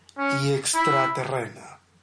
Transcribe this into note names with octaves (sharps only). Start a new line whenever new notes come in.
C#4
E4